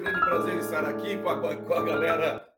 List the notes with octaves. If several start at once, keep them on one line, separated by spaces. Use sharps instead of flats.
G#6
F6
E6
A2 G#3 D4 D6
A2 G#3 D4
A2 G#3 D4
A2 G#3 D4 D6
F6
E6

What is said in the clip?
grande prazer estar aqui com a, com a galera